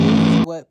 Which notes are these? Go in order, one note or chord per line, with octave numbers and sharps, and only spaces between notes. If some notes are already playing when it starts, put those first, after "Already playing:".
Already playing: G2 E3 A3 C#4